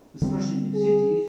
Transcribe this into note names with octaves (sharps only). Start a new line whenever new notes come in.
D3 G3 C4
G#4